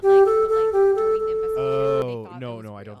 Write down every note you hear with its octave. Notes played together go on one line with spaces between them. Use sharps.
G4
A4
A4
G4
A4
A4